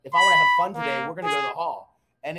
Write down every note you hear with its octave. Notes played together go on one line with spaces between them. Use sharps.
B5
A#3
G#4